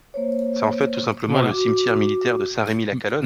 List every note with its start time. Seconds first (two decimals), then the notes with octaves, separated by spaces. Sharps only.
0.14 A#3 C5 C#5
1.49 F#4 D6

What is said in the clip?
C'est en fait tout simplement Voilà. le cimetière militaire de Saint-Rémy-la-Calonne.